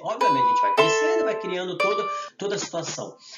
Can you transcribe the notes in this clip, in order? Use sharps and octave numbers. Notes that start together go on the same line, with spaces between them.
B4
A4 E5 C6
D5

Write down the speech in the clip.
Obviamente, a gente vai crescendo vai criando toda, toda a situação.